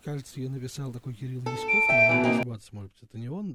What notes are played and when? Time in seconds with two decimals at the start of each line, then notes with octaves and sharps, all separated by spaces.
1.46 A4
1.69 D7
1.89 E5 G5
2.09 B2 E3
2.24 A#3 C4 D#4